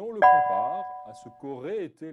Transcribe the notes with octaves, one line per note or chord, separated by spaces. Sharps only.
D5 F#5 B5